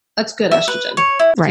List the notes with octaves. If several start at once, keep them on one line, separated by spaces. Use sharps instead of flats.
E5
B4
C#5
E4